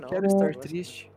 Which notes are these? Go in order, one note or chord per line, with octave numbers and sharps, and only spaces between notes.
G3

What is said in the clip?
não quero do estar triste.